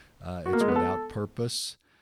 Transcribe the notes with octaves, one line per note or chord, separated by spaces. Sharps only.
F#4
A#3
G#3
B3
A4